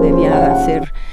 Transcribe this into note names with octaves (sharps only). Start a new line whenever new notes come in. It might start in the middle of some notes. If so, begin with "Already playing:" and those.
Already playing: F3 A#3 C#4 G#4 A#4 C5
C5
C#5
F#5
F5
F#5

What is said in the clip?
debía ser